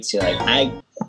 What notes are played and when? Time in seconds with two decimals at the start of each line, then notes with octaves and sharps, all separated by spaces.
0.20 E1 A2 C#4 B4 C#5 A#6
0.40 A#4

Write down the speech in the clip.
too. Like I,